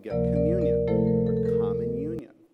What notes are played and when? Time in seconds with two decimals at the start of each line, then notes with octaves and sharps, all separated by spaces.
0.10 D2 C3 F3 A#3 A#4 D5
0.36 A#4 D5
0.61 A#4 D5
0.88 C3 F3 A3 E4 A4 C5
1.07 A#4
1.27 A4
1.37 A4
1.45 A#4